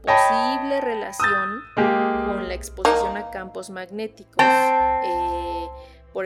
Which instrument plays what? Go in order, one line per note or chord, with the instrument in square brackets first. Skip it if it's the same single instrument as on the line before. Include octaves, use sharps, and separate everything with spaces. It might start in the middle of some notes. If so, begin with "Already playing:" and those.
[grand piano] C#5 D#5 G5 A5 B5
D#6 E6 G6 A6
G#3 A#3 G4
[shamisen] A#3 D#4
[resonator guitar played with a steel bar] C4 [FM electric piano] A5